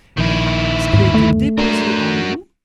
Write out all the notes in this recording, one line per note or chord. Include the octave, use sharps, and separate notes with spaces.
A#1 D#3 E4
G1 D#2 G#2
A3
D4 F#4 A#4